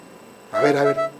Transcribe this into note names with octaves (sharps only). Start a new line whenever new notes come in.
E5
F5
E5
E5